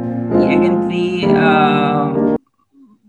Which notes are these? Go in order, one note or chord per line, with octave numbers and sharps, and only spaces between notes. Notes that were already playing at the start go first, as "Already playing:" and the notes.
Already playing: A#2 F3 C4 F4
F3 G#3 C4 F4
D#3 G3 A#3
D#3 A#3 D4 G4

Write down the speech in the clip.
irgendwie äh, haben